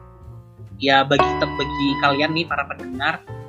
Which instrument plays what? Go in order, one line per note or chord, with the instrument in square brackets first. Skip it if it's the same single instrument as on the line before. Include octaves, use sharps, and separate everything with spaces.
[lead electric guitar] D3 [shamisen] F#4 [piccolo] B5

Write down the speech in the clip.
ya bagi bagi kalian nih para pendengar